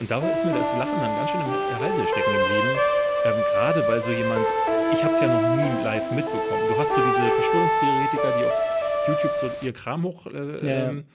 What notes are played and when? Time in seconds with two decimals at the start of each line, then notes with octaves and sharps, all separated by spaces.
0.21 E4
0.53 D4
0.85 D4
1.48 G4
1.81 A4
2.12 C5
2.77 D5
3.08 D5
4.03 C5
4.36 A4
4.67 E4
5.63 C4
5.95 E4
6.27 A4
6.91 G4
7.22 A4
8.19 D5
8.50 E5
8.82 D5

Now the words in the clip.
Und da ist mir das Lachen dann ganz schön im Halse stecken geblieben. Ähm, Gerade weil so jemand, ich habe es ja noch nie live mitbekommen. Du hast so diese Verschwörungstheoretiker, die auf YouTube so ihr Kram hochladen, Ja,